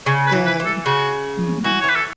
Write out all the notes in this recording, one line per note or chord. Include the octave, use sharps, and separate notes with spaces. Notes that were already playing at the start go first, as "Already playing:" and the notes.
C#3 C#5
B4
E3
B4
E3
A4
C#3 F#4
E3 F#4
C#5
E3
B4
A4